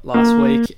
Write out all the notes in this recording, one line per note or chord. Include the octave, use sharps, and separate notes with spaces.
A#3